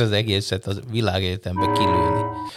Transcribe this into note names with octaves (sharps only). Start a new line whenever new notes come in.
E2 A2 D#4 B5